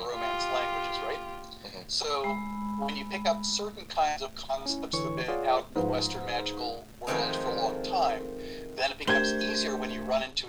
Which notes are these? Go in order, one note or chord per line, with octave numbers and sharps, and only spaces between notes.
F4 G4
G#3 B5 E6
C#4 E4
G#1 D3 E3 C#5 C#6
F4 G#4 C#5 D5 F5 F#5
G#2 F3 B4
D#3 F3 G#3 A3 C4 D#4
A3 D4 G4 A#4 C5 G#6 G7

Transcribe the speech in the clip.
Mhm. Romance languages, right? Mhm. So when you pick up certain kinds of concepts that have been out in the Western magical world for a long time, then it becomes easier when you run into